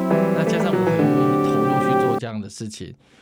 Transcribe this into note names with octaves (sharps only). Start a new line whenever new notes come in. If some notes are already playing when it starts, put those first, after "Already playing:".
Already playing: F#3 C4 E4
E3 G3
A3
G3
F#3
E3
A2 D3 F#3 C4 G4